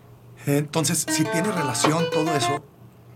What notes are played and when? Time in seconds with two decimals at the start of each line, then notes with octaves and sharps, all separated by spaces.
1.08 D#4
1.25 A3
1.44 C3
1.57 D4
1.73 A#2
1.99 B4
2.12 B4
2.26 F4
2.42 F4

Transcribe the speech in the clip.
entonces, si tiene relación todo eso,